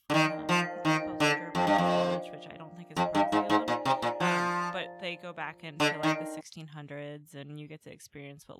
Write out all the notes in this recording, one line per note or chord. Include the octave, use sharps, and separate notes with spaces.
D3
D#3
F3
D#3
D3
F2
G2
F2
F2
G2
G#2
G#2
A#2
C3
A#2
F3
D3
D#3